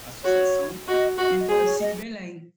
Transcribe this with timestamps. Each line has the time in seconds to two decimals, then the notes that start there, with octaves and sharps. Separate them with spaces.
0.25 F#4 C#5
0.87 F#4 D#5
1.18 F#4 D#5
1.28 F5
1.39 D#5
1.49 G#4 C5
1.65 C#5
1.81 D#5